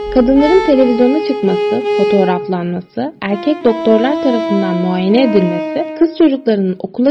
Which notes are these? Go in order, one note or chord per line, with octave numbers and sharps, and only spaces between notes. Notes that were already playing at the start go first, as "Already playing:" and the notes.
Already playing: G#4
A4
G#4
G#4
G#4
F4
E4
D#4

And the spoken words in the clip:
Kadınların televizyona çıkması, fotoğraflanması, erkek doktorlar tarafından muayene edilmesi, kız çocuklarının okula